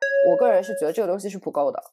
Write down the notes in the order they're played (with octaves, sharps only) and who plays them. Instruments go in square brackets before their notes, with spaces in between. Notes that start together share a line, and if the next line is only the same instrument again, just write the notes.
[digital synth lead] C#5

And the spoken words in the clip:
我个人是觉得这个东西是不够的。